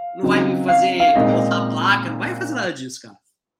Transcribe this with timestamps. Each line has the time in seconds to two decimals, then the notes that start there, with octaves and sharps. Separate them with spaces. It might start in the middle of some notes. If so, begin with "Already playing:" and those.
Already playing: F5
0.23 C#3 F#3 C4 D#4
0.68 F5
1.00 F5
1.15 A#2 G#3 C4 D#4 D#5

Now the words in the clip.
não vai me fazer botar a placa, não vai fazer nada disso, cara.